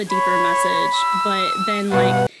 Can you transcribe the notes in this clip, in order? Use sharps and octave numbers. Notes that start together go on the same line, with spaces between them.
C#5 B5
E6
G2 B2 F#5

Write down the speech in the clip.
a deeper message. But then like